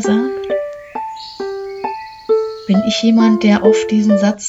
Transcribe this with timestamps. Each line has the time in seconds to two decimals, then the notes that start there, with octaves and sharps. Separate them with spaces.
0.04 G4
0.50 D5
0.95 A5
1.40 G4
1.84 A5
2.29 A4
2.74 E5
3.20 F4
3.65 A4
4.09 D5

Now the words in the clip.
sagt? Bin ich jemand, der oft diesen Satz